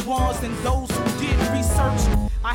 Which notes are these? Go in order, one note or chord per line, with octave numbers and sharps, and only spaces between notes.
G1 C#3 C4 D5
G2 B2 D3 B3 F#4 D5
A3 B3 E4 G4
F#1 F2 G#2 G#3 G#5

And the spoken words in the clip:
ones, and those who did research. I